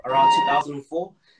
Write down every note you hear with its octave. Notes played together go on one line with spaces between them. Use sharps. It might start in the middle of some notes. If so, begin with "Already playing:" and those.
A#5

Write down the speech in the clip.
around 2004.